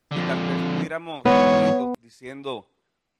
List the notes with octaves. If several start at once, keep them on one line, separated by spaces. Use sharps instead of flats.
F2 D3
G#2 E3 B3 C#5